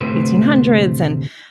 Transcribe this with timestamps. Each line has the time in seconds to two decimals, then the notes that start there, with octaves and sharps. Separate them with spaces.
0.01 D2 A2 C3 B4 C5